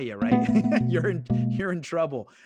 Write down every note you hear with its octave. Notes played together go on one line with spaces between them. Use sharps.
A#3
A#2 A3 B3
A3 B3
A3 B3
B2
B2 G#3 A#3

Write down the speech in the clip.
you, right? you're in you're in trouble.